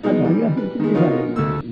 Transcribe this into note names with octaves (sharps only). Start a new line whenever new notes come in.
B2 G#3 D#4
E3 G3
B4
D#3 G#3
B3 C#4 D#4 F4 F#4 A#4
D2 A3 E6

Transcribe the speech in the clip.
قدر. الملاك مثال